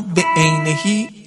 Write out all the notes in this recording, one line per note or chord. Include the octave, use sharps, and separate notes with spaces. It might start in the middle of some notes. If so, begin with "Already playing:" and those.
E4 B5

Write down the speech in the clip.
به عینهی